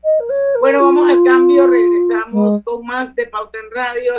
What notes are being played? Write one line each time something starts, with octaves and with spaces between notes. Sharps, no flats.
D#5
A#4
C#5
A#4
F4
G#3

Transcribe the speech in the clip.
Bueno, vamos al cambio, regresamos con más de Pauta en Radio.